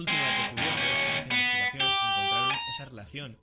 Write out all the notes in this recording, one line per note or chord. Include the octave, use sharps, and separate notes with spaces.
G#3 C4
F2 A2
D#2 C#4
B3
G4
G#5 A#5